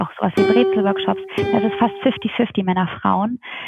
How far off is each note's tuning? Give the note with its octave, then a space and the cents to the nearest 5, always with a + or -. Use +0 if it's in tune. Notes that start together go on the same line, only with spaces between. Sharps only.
G4 -35
G4 +25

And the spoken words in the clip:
auch sowas wie Brezelworkshops, da ist es fast 50-50 Männer, Frauen.